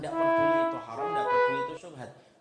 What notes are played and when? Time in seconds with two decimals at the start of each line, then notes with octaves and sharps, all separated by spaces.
0.10 E4
0.98 G#4
1.26 B4